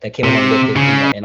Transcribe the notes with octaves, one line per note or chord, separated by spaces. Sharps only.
C3
C#3